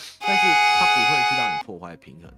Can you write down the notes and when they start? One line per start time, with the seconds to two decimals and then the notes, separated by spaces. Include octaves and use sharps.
0.24 G#4 F#5